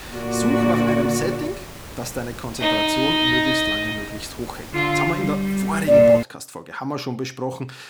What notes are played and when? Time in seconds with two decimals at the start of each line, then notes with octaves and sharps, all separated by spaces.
0.11 A#2 D3 F#4 D5
2.58 D#4 D#5
4.73 D3 F4
5.15 G3
5.87 A#2 D5